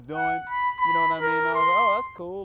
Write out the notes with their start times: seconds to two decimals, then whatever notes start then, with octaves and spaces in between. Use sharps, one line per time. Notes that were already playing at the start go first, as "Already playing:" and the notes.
0.15 F#5
0.49 B5
0.79 B5
1.21 A#4
1.55 C6